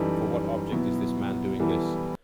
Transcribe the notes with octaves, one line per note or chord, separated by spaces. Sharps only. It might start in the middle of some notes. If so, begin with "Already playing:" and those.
Already playing: F#2 E3 G3 D#4 A4
B2 F#3 B3 E4
E3 G3 B3 E4 A4